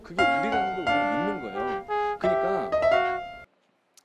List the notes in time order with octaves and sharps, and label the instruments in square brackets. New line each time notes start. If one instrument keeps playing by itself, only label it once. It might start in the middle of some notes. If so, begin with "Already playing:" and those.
[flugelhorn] C#4 [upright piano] F5
[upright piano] F#5
[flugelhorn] D4 [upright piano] F5
[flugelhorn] G4
G#4
[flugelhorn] G4 [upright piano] E5
[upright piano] D#5
E5
[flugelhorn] F#4 [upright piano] F5